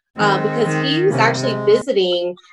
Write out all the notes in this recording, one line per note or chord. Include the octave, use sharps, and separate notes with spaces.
D#3 G#3 C4
D#3
C3 A#3 C#4
G3 A#3
G#3